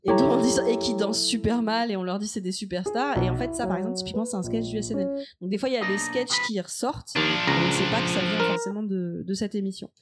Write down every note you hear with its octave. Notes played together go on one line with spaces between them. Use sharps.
F#3 E4 G4 A4 C#5 A#5
G#4
B1
E4
F#3
B4
A#1
C#4
B1 F2 A#3 D4 D#4 D#5
C3 F3 G#3 G4 B4
D#2 F3 D4
C#2 A#5
A#4